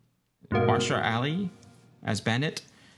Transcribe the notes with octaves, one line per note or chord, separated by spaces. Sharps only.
G#2 B2 A#3